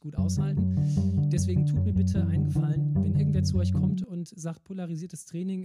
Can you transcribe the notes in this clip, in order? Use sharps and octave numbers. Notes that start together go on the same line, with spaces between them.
F#2 F#3
D3 G3
F#2 F#3
D3
F#2 G3
D3
F#2
D3
F#2 F#3
F#2
F#2 E3
D3
D3 E3
D3
F#2 G3
D3
F#2
F#2
D3 F#3